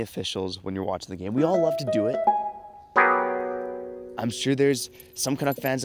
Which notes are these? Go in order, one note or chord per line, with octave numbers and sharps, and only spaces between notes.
E4
E5
D#5
E5
G#5
F#3 B3 G4 G#4 A#4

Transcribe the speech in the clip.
officials when you're watching the game. We all love to do it. I'm sure there's some Canuck fans